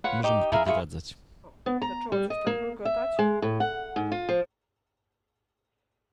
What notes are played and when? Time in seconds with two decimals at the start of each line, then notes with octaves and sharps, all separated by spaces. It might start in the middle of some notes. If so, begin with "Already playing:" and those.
0.04 F4 B4 C#5 F#5
0.24 D#4 G4 D#5 D6
0.52 E4 G#4 A#4 F5
0.66 E4 F4 G#4 C#6
1.66 B3
1.82 A#5
2.12 G3
2.30 D#5
2.47 A#3
2.85 E5
3.19 G#3
3.42 A2
3.60 F#5
3.96 G#2
4.12 F4
4.29 F3